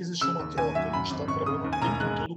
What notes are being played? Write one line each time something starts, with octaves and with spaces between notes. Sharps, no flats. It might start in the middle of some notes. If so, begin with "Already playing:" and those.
C#3 E6
D#2
D#2 G#5
F#3 E5
F#2 B5
G#1
G#1 C#6
C#3 D#6
D#2
G#5
E1 A#5
G#3 F#6